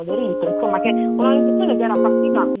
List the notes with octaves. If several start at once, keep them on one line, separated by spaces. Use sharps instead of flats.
D4 G#4 C5
D4 G#4 D#5
F5
A#3 F4 G#4
A#3 F4 G#4 D#5
A#3 F4 G#4
A#3 F4 G#4 C5
C4 D#4 G4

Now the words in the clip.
aderito, insomma che un'organizzazione che era partita in